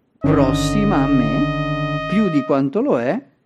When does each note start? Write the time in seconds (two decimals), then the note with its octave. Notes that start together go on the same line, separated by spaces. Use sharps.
0.24 G1 D3 D#3 C#4 D#5